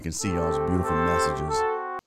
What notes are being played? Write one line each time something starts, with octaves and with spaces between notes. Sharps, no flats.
A3 C4 G4 A4
A4 C5
C4 F#4 A4